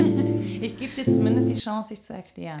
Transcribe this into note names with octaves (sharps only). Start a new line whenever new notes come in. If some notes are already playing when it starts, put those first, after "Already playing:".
Already playing: A2 G3 D4 F4
A2 A3 C4 F4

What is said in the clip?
Ich gebe dir zumindest die Chance, sich zu erklären.